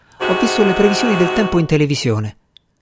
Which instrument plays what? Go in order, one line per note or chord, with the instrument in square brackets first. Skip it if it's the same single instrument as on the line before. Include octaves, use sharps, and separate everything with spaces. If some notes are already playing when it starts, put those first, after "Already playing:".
[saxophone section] G#2 C3 G#3 F#4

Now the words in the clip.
ho visto le previsioni del tempo in televisione.